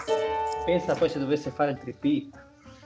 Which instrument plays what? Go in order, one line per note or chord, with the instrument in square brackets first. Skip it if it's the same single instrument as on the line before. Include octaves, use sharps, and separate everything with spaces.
[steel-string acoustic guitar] A4 D5 D#5 F#5 G5 A5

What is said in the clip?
Pensa poi se dovesse fare il tripit